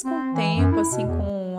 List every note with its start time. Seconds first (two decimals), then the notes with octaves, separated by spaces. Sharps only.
0.05 C4
0.34 E3
0.56 F#2
0.72 E4
0.91 B2
1.06 E2